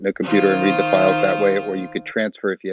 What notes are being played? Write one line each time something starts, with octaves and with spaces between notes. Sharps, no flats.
D#3 F4 C5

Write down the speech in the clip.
in a computer and read the files that way, or you could transfer if you